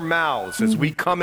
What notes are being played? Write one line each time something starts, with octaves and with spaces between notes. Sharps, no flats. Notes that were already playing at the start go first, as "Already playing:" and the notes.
A5
F#5
F#6
A3
D#3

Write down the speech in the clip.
mouths as we come